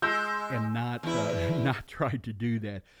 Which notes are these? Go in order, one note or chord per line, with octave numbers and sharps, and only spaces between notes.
G#3 C6 E6 G6
E2 E4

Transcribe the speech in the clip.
and not uh, not tried to do that.